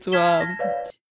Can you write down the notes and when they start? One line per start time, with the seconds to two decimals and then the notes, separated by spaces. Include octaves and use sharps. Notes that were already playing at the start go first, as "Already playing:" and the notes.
0.12 A5 F6 G#6 B6 E7 G7
0.40 A#6
0.59 B4 C#5 D5 F5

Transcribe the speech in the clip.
zu haben.